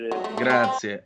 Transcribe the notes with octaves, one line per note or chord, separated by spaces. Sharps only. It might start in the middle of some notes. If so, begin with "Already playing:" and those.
F#3
A3
A3
C4
C4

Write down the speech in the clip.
Grazie.